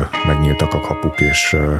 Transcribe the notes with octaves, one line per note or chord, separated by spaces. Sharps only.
D#4 G#4
C#5
F5